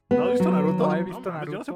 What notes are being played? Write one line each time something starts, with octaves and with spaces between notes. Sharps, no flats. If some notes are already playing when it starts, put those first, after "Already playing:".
B3
F#3